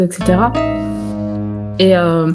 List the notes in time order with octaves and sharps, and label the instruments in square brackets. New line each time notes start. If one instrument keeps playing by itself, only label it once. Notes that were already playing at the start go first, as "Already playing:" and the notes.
[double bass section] A1 [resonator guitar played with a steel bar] A3
[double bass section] G#2 [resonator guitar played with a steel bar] D#4 E5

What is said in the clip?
etc et,